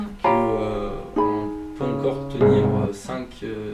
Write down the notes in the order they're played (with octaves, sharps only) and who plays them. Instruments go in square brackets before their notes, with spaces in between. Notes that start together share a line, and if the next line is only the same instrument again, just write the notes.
[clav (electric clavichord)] F4 G4 [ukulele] C#5 A#5 B5
[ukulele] D#4 G#4 B5
[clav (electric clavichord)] C#3
[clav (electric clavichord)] C2 G#2 [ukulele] G#4